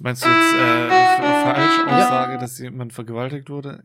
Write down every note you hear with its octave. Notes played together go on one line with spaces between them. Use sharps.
E4
F#4
D4
E4
B3